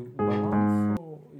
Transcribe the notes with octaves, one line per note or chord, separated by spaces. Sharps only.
G#2 G#4
G#2